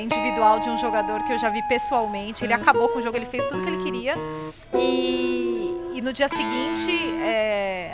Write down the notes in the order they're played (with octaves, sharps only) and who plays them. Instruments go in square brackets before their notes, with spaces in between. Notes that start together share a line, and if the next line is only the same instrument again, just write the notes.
[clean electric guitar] D#4 [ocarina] G#5
[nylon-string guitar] G#3
E4
A#4
B3
C#5
F#3
D#3
[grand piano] C4 F#4 B4 [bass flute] F4
[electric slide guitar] E4 A5